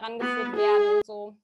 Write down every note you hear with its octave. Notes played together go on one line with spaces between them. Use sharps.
B3
G#4